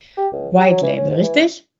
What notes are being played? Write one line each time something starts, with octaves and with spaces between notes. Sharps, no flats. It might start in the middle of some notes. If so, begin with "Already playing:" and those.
G4
C#2
G4
F#3
E3
C#4
G#2
E3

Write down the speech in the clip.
White Label, richtig?